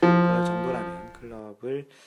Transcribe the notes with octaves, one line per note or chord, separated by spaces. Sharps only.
F3